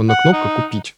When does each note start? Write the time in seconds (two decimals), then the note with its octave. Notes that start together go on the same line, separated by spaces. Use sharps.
0.09 F#5
0.33 D#4